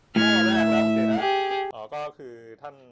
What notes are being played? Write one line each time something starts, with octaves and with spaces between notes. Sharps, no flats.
A2 F6 G#6
E5
G4 G#4